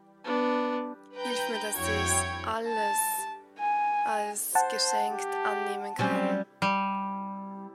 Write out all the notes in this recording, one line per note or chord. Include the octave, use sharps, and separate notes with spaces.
B3 D4
B4 G5 A#5 G6
F2 E4 F#4 C#5 G5 G#6
A5
G#5
C5 F#5 A5
G4
F#3 G3 C4 C#4
G3